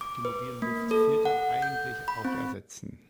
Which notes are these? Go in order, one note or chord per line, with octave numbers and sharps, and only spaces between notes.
D6
B4
A#3
A4
F#5
G6
B5
C4